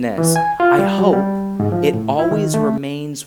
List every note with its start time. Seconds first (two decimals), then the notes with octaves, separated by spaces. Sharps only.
0.18 E3
0.36 G#5
0.60 F4
0.79 G3
0.98 F#3
1.13 G3
1.60 G#2
1.72 F3
1.93 A2
2.19 E4
2.31 D#3
2.54 A3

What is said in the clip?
this, I hope it always remains